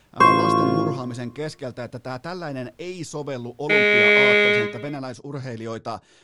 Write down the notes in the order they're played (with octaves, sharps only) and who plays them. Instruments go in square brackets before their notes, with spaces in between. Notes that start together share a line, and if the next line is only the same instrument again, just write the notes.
[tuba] A1 [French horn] F4 [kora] C5 [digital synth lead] C#6
[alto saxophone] G#3